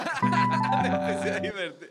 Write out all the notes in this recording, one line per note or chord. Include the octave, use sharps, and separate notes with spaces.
B2 G3 B3 B5
B5
A5
G5
G2 F#3 C4 F#5
D5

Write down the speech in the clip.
Me empecé a divertir.